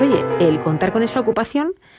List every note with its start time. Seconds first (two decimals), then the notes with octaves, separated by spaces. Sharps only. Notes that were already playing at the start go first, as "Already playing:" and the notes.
Already playing: C3 A4 B4 C5
0.11 C3 A4 B4
0.30 G#4 A#4
0.49 B2
0.86 G#3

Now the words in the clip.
oye, el contar con esa ocupación